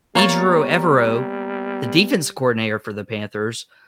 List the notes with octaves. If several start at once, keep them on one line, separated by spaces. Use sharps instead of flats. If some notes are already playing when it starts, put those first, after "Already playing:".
G3 A#3 B3 C#5 A#5 C#6 A6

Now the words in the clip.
Ejiro Evero, the defense coordinator for the Panthers,